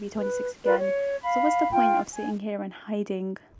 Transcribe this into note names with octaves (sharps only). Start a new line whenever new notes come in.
B4
F4 A#4 B4 D5
C#5
F5 B5
F4 G5
G#5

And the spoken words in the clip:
be 26 again. So, what's the point of sitting here and hiding